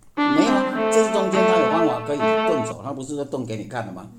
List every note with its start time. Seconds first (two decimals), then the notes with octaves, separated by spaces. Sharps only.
0.18 D4
0.47 C4
0.76 A3
1.34 A3
2.20 A3